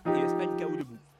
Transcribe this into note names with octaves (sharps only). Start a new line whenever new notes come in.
F3 D#4 G4